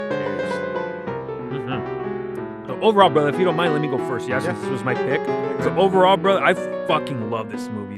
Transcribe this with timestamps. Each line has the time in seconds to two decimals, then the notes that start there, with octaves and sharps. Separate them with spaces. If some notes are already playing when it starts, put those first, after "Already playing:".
Already playing: G#3 C#5
0.10 D3 C5
0.26 B4
0.39 F#2 C5
0.51 B4
0.63 C5
0.74 F3 B4
1.07 C2 A#4
1.28 A4
1.39 B2
1.51 G4
1.71 C2 F#4
1.86 G4
2.00 G#3 F#4
2.37 A2
2.69 F#3
3.01 A2 G4
3.17 G4
3.33 B3 G#4
3.50 F#4
3.58 G4
3.66 B3 F#4
3.98 E3
4.30 G#2
4.63 G3
4.89 G#4
4.95 F#3 G4
5.11 G#4
5.27 C3 G#4
5.43 A4
5.59 E2
5.92 D#3
6.25 B2 A#4
6.41 C#5
6.56 F#3 D5
6.72 C#5
6.89 B2 C5
7.21 A#3
7.53 B3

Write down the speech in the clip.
Cheers. hmm So overall, brother, if you don't mind, let me go first. Yeah, Yeah. since this was my pick. Yeah, So ahead. overall, brother, I fucking love this movie.